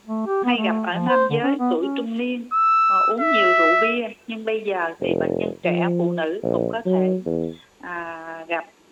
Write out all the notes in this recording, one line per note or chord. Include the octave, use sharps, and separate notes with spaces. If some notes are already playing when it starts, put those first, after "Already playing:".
A3
G4
B3
A3
F3
C5
D3
C#4
B3
C#4
E6
E5
F1
F3
A#1
F#3
E2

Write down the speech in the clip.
hay gặp ở nam giới tuổi trung niên à, uống nhiều rượu bia nhưng bây giờ thì bệnh nhân trẻ phụ nữ cũng có thể à, gặp